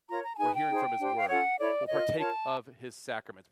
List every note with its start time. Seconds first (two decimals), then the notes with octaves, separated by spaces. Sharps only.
0.09 F4 A#4 C#5 A#5
0.24 A#5
0.34 A5
0.38 D#4 G#4 B4 G#5
0.54 G5
0.69 D#4 G#4 C5
0.98 D4 G4 C5
1.16 F5
1.28 C#4 F4 A4 C#5 F#5
1.58 E4 A4 C#5 D5
1.88 F4 A#4 C#5 D#5
2.18 F4 A#4 C#5 A5